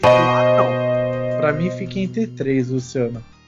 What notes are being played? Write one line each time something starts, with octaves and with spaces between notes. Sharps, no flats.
B2 C5 D#5